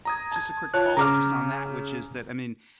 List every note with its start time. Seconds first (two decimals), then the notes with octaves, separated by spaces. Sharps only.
0.05 A#5 D#6 G#6
0.32 A5 G#6
0.74 F4 C#5 A5 F#6
0.97 C#3 A#5 D6 F6